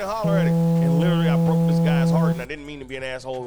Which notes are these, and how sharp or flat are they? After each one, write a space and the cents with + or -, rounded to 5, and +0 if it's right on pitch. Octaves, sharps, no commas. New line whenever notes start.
E3 +20